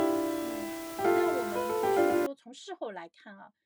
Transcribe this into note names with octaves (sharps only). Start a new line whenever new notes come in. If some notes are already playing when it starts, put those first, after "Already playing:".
Already playing: D4 E4 F4 G4
G4
F4 A4
B4
A4
G4
D4 F4
F4